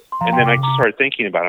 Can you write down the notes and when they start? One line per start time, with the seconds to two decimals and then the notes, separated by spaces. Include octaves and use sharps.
0.12 C6
0.21 F3 F5 A#5
0.33 G5 C6
0.39 C3
0.46 D6
0.57 C3
0.63 A#5 D6